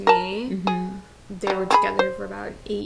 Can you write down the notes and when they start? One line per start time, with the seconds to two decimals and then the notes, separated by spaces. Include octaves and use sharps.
0.07 A#4 A5
0.67 G#4
1.47 F#3 G3
1.71 C4 G#4 B5
1.99 C5